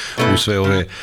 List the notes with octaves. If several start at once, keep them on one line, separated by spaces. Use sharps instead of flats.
B2 A3 C#4 E4 B4
C#3